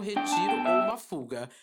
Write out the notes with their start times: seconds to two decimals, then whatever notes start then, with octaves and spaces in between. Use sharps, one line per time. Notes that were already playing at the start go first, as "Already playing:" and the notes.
0.16 D4 G5
0.32 A5
0.49 B2 G5
0.65 E5